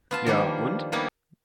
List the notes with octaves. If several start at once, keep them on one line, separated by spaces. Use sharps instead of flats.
B3 F4 A5
D#3 F3 G3 A#3 D4
G3 A#3 B3 D#4 G#4